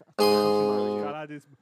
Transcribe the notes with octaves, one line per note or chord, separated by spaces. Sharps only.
G#2 G#4 C6 D#6